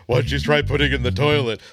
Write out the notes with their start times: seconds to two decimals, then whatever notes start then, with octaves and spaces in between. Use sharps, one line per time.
0.12 A#2
0.26 D2
0.45 A#3
0.62 G1
0.78 C2
1.05 F#2
1.19 A#2
1.32 A#2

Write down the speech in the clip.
Why don't you try putting in the toilet?